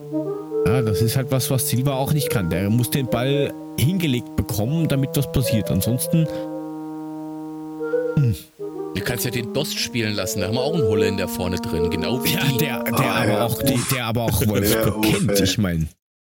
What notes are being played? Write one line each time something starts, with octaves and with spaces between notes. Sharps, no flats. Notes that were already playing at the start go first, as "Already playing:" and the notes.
Already playing: D3
D#4
G4
D#3 G#4
A4
D3
B4
D#3 A#4
C5
C#5
D5
E3 D5
C#5
D5
C#5
C5
D#3
A#4
B4
A#4
D#3 G#4
F#4
G4
G3 G#4
F#4
G#4
G#3 G4
A#3
A3 C#5
C5
B4
G#4
A4
A#3
A4
G#4
G4
G#4
A4
D5
D5
C#5
A3 D5
C#5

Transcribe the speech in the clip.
Ja, das ist halt was, was Silva auch nicht kann. Der muss den Ball hingelegt bekommen, damit was passiert. Ansonsten. Hm. Du kannst ja den Dost spielen lassen, da haben wir auch einen Holländer vorne drin, genau wie ja, die. Der, der, ah, aber ja, auch, die, der aber auch Wolfsburg ja, kennt, ich meine.